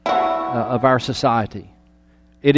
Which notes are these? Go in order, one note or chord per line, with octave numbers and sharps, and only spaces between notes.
E4 F#4